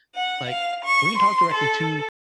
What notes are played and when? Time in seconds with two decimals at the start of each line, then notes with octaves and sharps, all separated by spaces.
0.16 F#5
0.50 F5
0.86 C#6
1.19 C6
1.54 A4